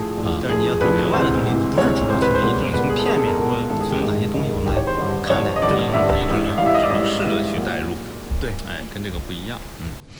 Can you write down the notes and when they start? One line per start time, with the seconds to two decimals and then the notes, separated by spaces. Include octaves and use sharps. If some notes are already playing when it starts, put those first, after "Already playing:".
Already playing: A#1 A2 F3 A3 G#4
0.17 A#1 A2 F3 A3
0.49 A#1 A2 F3 A3 G#4
0.81 A#1 A2 F3 A3 B4
1.13 D2 C3 E3 G#3 C5
1.46 D2 C3 E3 G#3
1.78 D2 C3 E3 G#3 C#5
2.09 D2 C3 E3 G#3 C5
2.22 B4
2.35 C5
2.42 C#2 B2 G3 A#3
2.73 C#2 B2 G3 A#3 B4
2.90 G#4
2.98 A4
3.05 C#2 B2 G3 A#3 G#4
3.16 A4
3.27 A#4
3.37 C#2 B2 G3 A#3 A4
3.70 A1 G#2 D#3 G#3 A4
3.80 G#4
3.91 G4
4.02 A1 G#2 D#3 G#3
4.34 A1 G#2 D#3 G#3
4.66 A1 G#2 D#3 G#3 G4
4.77 C#5
4.87 C5
4.98 A1 G2 D3 G3
5.30 A1 G2 D3 G3 C#5
5.56 D#5
5.62 A1 G2 D3 G3 D5
5.94 A1 G2 D3 G3 E5
6.26 A1 G#2 E3 G3
6.58 A1 G#2 E3 G3 F5
6.66 E5
6.74 D#5
6.83 D5
6.90 A1 G#2 E3 G3 D#5
7.22 A1 G#2 E3 G3
7.56 A#2 F#3 A#3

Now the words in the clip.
啊，但是你要读国外的东西，你不是主流群体，你只能从片面或者从哪些东西我们来看待，这可能完全不一样。只能试着去代入，对，哎，跟这个不一样，嗯，